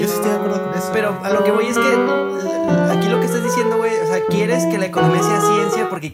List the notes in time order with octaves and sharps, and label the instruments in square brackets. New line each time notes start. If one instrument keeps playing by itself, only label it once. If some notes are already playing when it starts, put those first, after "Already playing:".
Already playing: [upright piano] G#3
[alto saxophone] F3
F#3
F#3
[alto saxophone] G3 [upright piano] G#3
[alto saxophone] A#3
[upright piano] G3 [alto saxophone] A#3
[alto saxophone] B3
C#4
E4
[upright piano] F3 [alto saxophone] D4
[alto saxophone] G4
A4
A#4
B4
A4
[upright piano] F3
[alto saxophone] E4
[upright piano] E3 [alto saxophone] F#4
[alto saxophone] G#4
G#4
A#4
F#4